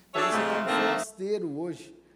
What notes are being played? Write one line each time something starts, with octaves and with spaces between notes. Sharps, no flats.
D4 F#4 G#4 A4 C#5 E5
G#2 C3 F3 G#3 A3
D3 D#3 F3 A3 A#3 C4